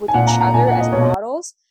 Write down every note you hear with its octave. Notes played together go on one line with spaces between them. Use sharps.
G#5
A#2 F#5
A#5
A#5
A#2 G#5
F#5
D#5
B2 C#5